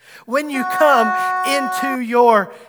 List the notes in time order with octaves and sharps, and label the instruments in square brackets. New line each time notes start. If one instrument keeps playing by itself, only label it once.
[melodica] F#4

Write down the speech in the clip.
when you come into your